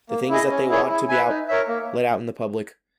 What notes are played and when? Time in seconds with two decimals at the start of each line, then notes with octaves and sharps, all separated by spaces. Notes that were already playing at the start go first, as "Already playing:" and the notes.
0.10 A#3
0.30 E4 G#4 D#5
0.50 C#4
0.69 E4 G#4 C#5
0.89 E4
1.09 B4 E5 G#5
1.29 D#4
1.48 A#4 C#5 E5
1.68 A#3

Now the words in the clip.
The things that they want to be out, let out in the public,